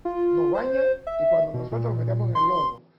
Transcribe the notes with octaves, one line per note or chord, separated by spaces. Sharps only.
F4
C5
E5
B2
A#2
C6